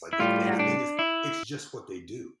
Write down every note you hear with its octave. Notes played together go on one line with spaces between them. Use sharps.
E4
A2 G3 F4
D4
E4